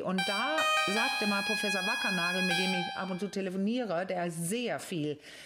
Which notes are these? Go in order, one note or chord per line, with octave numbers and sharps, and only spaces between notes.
G5
D#5
G5
G#5
G5